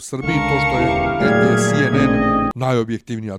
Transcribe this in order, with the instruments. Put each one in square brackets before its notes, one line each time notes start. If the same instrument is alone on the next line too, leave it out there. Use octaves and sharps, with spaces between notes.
[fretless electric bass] C#2 [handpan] D3 [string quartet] A#4 A5 C#6 [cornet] F5
[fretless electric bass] E1 E2 C#3 [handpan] E4 G4
[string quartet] A#2 G#6 [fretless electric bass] F#3 G3 [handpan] A3 G#4
[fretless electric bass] A1 [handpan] C#3 C4 D4 [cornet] D#5